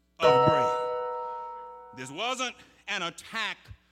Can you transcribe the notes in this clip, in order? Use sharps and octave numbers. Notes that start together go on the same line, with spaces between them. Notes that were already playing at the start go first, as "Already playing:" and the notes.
A#4 B4 D#5 F#5 A#5 E6